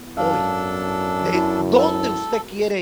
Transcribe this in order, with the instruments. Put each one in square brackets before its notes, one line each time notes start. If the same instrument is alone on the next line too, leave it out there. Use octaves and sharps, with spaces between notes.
[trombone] F#2 [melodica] D4 A4 [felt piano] F5
[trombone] F#2 [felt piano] E4
[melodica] A4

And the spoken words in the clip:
hoy de dónde usted quiere